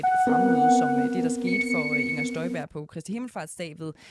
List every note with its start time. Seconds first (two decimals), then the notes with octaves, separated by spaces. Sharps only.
0.03 F#5
0.27 B3 C4 A#4
1.47 C#7